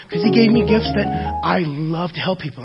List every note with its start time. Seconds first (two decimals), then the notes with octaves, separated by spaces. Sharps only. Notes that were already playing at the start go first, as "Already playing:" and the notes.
0.12 G#4
0.23 C#3 F#4
0.38 G#3
0.53 D#2 G#4
0.68 D#2 A#4
0.84 C#3 F5
1.00 G#3 F#5
1.14 D#2
1.25 G#5